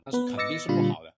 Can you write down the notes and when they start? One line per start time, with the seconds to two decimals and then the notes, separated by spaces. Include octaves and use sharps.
0.13 B3 B4
0.37 D#5 D6 E6 A6 A#6 C#7
0.68 A#2 D3 G3 F4 B5